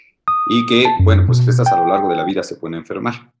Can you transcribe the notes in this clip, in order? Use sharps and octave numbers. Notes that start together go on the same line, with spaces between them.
D#6
A5
F#2
B2
G5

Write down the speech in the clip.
y que, bueno, pues estas a lo largo de la vida se pueden enfermar.